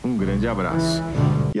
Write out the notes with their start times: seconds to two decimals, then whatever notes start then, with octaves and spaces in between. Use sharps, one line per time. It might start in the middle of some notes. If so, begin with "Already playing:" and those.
0.17 B1
0.69 C#2 E3
1.10 G#1 D2 B2 D3 G3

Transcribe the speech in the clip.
Um grande abraço. E